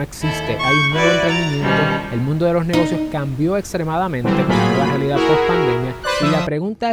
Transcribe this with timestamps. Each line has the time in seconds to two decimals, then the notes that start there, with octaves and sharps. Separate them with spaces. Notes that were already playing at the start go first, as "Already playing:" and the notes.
0.21 D#2 E4 A4
0.59 C#6 G6
0.93 E4 F#4 B4 D5
1.28 A#5 A6
1.61 B2 D#3 F3 G3 C#4
2.73 D#4
4.24 D3 E3 F#3 G3 C4
4.48 A2 F#3 A#3 F4 G#4 B5
5.14 E4 F#4 G#4 A#4
6.03 B4 C5 D5 F#6
6.22 F3 E5 D#6